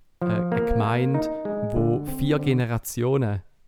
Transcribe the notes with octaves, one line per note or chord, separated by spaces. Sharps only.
F3
A#3
A#3
D#4
G#3
D3
C4
D3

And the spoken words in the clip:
äh, eine Gemeinde, wo vier Generationen